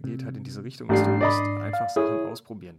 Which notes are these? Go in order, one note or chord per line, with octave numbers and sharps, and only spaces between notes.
C3
A1 G#2 G3 D4 C7
D5 D#5 B5
F5
E4 G#4 C#5